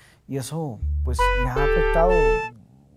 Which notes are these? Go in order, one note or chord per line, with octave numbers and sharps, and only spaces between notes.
D2
F#1 B4 B5
D1 G4 A4
A5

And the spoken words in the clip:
Y eso pues me ha afectado,